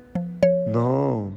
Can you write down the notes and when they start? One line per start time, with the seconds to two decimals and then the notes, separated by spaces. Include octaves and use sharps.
0.15 F3
0.43 F3 C#5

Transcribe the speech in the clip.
No,